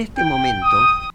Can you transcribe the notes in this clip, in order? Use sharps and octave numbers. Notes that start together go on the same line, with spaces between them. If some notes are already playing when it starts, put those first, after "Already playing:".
G5
D#6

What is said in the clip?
este momento